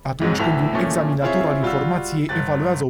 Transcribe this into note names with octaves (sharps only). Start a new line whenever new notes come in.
F2 G#2 F#3 G#3
D2 A2 E3 A4 E5 F7
A#2 E3 F3 A3 C#4
C4 E4 F4 G#4 C#5 E5
G3 F4 F#4 E6
G1 F#6 A6